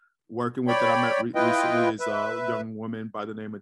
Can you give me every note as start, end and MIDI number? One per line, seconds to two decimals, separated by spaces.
0.68 1.21 73
0.68 1.21 74
0.68 1.21 79
0.68 1.21 83
1.35 1.89 64
1.35 1.89 65
1.35 1.89 71
1.35 1.89 75
1.35 1.89 79
2.00 2.61 71
2.00 2.61 76